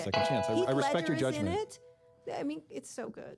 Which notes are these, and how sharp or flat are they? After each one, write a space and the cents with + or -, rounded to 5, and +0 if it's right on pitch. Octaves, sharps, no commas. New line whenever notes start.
B4 +0 E5 +0 G#5 -10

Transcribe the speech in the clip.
a second chance. I, respect your judgment. It. I mean, it's so good.